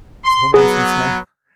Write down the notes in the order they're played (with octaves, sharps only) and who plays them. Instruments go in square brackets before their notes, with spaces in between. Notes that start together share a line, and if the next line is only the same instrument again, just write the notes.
[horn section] C6
[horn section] F#3 B3 [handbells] G#4